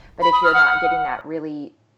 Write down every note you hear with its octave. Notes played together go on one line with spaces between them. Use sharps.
B5
D#6
F6
F#5